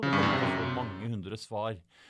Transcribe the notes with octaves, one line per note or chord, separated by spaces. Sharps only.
C#3
G2
E2
C3
F#2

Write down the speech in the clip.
og Vi kommer til å få mange hundre svar.